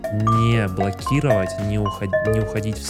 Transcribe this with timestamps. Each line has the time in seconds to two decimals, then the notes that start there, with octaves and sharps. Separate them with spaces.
0.04 E5
0.27 D6
0.55 A#4
0.80 F5
1.06 C6
1.30 E5
1.86 C6
2.13 D#5
2.27 A4